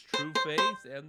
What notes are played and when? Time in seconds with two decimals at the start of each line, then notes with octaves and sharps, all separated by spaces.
0.14 C5
0.35 C5
0.58 C5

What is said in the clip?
true faith and